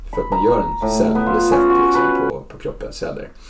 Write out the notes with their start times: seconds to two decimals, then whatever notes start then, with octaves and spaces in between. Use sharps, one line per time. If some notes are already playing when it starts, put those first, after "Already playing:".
0.13 B5
0.32 A#5
0.82 A2
1.15 B3
1.26 F4
1.52 C#4
1.70 F#4
1.95 B4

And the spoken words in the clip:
För att man gör en cellreset liksom på, på kroppens celler.